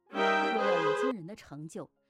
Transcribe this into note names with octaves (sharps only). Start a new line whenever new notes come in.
G3 C#4 D#4 A#4 E5 G5
G#4 B4 C5